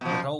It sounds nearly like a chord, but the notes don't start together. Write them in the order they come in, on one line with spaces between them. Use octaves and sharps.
B2 F3 F#2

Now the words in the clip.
encontramos